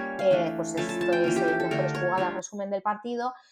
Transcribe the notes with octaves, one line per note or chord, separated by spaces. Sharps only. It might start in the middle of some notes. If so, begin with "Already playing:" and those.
Already playing: G3 A#3 C#4 G4 C#5
F5
E3 A3 D4
F3 A3 C#4 E4 A5
A5
A5
G5
E3 A#3 C#4
G4
A4
A4
D3 A3 D4 A#4
C#5
G3 D4 F4 C#5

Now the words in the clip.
eh, pues esto es eh, mejores jugadas, resumen del partido,